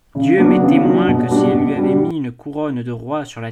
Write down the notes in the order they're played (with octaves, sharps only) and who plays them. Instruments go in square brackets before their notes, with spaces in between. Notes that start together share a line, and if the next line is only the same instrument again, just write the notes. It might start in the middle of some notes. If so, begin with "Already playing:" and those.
[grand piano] C#3
F#3 B3 D4 F#4
C#3
F#3 B3 D4 F#4
B2
G3 D4 F#4
B2
G3 D4 F#4